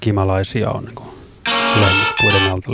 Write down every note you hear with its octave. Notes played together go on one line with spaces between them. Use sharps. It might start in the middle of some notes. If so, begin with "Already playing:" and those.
A#3 C#4
A4 A#4
A5
G4 A5